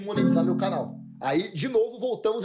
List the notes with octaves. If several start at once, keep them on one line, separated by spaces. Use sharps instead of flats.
C#3 F3 F#3 A3 C4